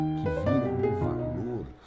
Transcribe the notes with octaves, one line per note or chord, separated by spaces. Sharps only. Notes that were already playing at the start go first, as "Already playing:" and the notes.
Already playing: D#2 D#3 G5
B4
C5
C2 B2 D5
G4
G4
G#4
B1 B2 F4
D#4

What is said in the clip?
que vira um valor